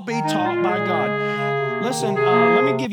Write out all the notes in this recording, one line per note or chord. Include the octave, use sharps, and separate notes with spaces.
D#3
G#3 D#4
A#2
F4
G#3
G#4
A#2
G#3
C#3
G#3
C#3
C3
A#3
D#3
C3
C3 G#4
A#3
F3
C3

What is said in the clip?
be taught by God. Listen, uh, let me give